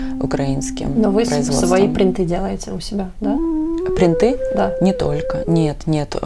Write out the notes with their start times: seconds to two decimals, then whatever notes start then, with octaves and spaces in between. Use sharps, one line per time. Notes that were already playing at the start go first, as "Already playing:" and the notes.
Already playing: C4
0.93 B3
1.10 C4
1.22 B3
3.23 C#4
3.38 E4
3.52 D#4
3.66 E4
3.80 F#4
3.98 A#4
4.09 B4
4.30 B4
4.38 C5
4.60 B4
4.66 C5
4.96 B4
5.24 C5
5.45 G#4
5.52 A4